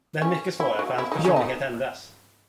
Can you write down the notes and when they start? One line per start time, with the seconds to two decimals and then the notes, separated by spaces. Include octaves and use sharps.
0.22 C#4
0.60 E4
0.79 F#4
0.98 E4
1.12 D#4
1.25 C#4
1.36 D#4